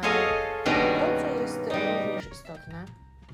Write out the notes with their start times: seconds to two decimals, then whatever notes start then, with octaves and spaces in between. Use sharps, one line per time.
0.03 F4 G#4 A4 C#5 D#5 F5
0.65 G2 B2 D#3 A#3 C#4 F#4
1.70 G3 D#4